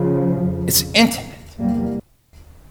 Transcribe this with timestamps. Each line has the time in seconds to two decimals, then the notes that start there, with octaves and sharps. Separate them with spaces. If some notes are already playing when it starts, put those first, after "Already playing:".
Already playing: C#3 F3
0.37 F2 C#3
1.59 E2 C3 G3 A#3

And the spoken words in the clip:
it's intimate,